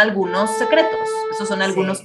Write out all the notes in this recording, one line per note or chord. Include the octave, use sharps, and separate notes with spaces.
A4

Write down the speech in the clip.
algunos secretos, estos son algunos